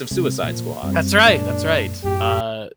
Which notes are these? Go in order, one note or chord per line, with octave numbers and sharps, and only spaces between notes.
C3 G#3
A#2 F3
F#2 G3 C4
F#2 A#2 G#3 D4
F#2 A2 G4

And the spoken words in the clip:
of Suicide Squad. That's right. That's right. Uh,